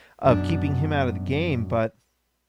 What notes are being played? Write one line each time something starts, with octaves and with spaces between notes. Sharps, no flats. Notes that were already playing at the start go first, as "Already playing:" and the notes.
F#2 B2 D4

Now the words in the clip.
of keeping him out of the game. But